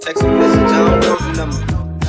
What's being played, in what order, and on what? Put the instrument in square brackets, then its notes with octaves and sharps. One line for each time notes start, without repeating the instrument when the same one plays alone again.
[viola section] G#3 C4 E4 [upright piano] G#4
[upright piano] A4
A#4
C5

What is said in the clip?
Text a message, I don't know the number.